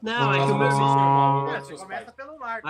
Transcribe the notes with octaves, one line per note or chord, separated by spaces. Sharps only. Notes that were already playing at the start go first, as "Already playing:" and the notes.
C#3
C#3